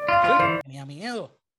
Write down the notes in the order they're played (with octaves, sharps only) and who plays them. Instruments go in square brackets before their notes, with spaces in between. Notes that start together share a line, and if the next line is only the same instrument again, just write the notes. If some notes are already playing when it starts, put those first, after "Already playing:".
Already playing: [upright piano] D5
[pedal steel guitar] F4
F4
[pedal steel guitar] E3 [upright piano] C5